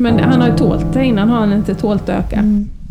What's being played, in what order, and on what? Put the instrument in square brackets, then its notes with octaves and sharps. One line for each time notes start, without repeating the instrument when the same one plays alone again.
[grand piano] G#2 D3 E3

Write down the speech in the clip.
Men han har ju tålt det. Innan har han inte tålt att öka. Mm.